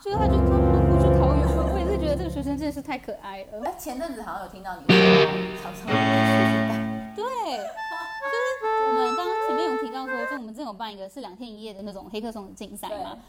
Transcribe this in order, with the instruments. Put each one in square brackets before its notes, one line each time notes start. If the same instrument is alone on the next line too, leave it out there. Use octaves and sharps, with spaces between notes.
[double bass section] C#2 F#2 E3 F3 C4
[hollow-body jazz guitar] F#3 [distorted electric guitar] G4 A#4
[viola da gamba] A2 C#4
[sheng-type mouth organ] A5
C#5
A4
E6
A4
C5